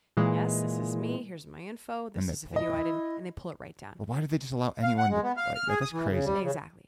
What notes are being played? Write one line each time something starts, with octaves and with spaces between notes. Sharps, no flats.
A#2 E3 G#3
E4 D#5
F5
F#5
G#3
B3
F5
F6
G#4
D#6
E3
C#3
G3
C#3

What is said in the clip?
yes this is me here's my info this is a video i didn't and they pull it right down But why did they just allow anyone to? Like, that, that's crazy. exactly